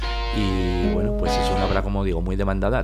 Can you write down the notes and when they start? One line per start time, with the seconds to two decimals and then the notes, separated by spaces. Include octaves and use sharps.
0.03 F4 A#4 F5
0.83 G#3
1.26 C#3 B3 G#4
1.57 G#2 G4